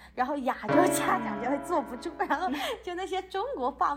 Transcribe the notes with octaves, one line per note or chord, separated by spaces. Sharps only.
C#3 D4 E4